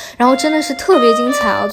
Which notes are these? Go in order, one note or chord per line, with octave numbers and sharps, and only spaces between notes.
F5
D#5
D5